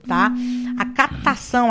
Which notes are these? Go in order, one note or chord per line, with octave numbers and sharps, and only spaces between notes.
B3